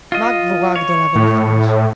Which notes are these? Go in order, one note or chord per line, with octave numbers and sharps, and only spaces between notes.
F4 D#5
C#5
A2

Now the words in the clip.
מה הגבורה הגדולה בלפרוש?